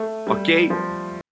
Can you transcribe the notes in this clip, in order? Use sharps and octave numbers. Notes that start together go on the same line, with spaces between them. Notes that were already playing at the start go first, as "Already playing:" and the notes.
Already playing: A3
G3
F3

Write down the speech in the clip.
ok?